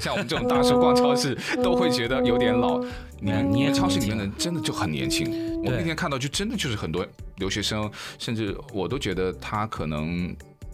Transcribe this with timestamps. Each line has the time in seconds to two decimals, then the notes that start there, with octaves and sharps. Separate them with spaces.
0.42 B3
1.55 B3
2.12 B3
3.25 C#4
4.38 D#4
4.95 E4